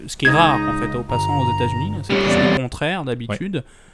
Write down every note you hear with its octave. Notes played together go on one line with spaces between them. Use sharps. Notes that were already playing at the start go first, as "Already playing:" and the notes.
C#2 D#4 G#6
G1 A#5
G3 C#4
F1 E2 C3 D5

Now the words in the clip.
ce qui est rare en fait au passant aux États-Unis. C'est plus le contraire d'habitude,